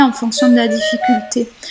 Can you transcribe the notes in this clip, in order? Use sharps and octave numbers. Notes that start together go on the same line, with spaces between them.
D5
D5
D5
D#5
F#5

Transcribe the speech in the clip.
en fonction de la difficulté.